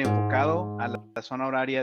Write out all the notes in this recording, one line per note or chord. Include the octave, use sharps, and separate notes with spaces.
G#2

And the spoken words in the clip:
enfocado a la, zona horaria